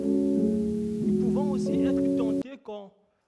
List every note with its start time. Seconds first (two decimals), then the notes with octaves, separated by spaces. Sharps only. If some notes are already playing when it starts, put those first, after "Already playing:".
Already playing: G#3 C#4 F#4 A4 C#5
0.36 F#3 A3 E4 G#4
1.01 E3 G#3 B3 D#4 F#4
1.66 F#3 C#4 F#4 A4 C#5